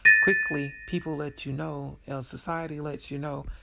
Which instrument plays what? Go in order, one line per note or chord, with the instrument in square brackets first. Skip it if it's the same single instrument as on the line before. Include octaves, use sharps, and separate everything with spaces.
[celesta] A6 A#6 D#7